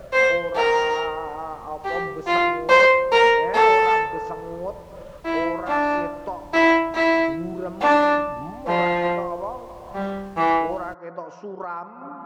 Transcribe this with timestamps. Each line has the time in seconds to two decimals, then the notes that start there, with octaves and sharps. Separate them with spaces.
0.13 C5
0.55 A#4
1.84 G4
2.27 F4
2.69 C5
3.12 A#4
3.54 A4
5.25 E4
5.67 D4
6.53 E4
6.95 E4
7.81 D4
8.67 F3
9.94 G3
10.37 E3